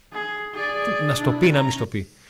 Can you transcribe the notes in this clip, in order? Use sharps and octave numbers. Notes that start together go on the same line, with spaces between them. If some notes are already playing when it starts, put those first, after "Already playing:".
G#4
G#4 D5
D4 E4
C#4 A#5